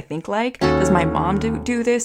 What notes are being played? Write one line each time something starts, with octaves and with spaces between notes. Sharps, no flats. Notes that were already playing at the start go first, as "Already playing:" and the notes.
D#2 C#4 F#4 A4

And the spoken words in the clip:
think like? Does my mom do, do this?